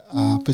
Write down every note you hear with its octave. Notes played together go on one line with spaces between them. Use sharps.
C#4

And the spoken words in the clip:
uh,